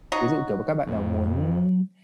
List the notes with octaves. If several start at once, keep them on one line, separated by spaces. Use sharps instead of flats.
F#3 D#4 F#4
F2